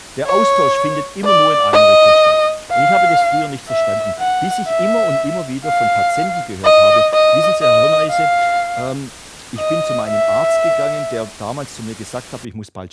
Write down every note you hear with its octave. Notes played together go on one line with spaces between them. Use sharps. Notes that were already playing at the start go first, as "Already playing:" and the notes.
C#5
D5
D#5
F5
E5
F#5
E5
F5
D#5
D#5
D#5
F5
D#5
E5